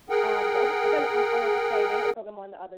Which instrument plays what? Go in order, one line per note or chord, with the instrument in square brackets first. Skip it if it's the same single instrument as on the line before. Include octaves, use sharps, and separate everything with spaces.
[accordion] G#4 A#4 F#5 G5